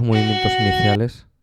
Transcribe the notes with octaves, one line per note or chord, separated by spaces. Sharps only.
F#4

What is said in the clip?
movimientos iniciales